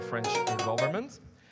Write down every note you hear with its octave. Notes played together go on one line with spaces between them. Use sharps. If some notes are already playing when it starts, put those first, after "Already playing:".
Already playing: B2 F#3 A#3
G#4
A#4
F#4
F#4
D#4